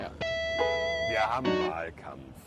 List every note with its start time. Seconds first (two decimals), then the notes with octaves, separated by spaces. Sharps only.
0.22 E5
0.59 G#4 A4 B4
1.45 F#3 D4 D#4 F#4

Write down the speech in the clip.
Ja. Wir haben Wahlkampf.